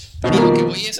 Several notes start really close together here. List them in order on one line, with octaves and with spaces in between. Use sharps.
B2 D#3 G3 A#3 F3